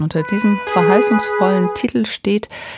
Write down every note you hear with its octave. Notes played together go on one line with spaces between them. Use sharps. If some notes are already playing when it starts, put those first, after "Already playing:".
B4
G#4